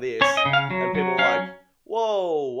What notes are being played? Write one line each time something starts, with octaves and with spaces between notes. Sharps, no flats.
C#4 C#5
D#5
C#3
F5
F#3
F#3
C#4 F5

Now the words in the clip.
this. And people are like, whoa,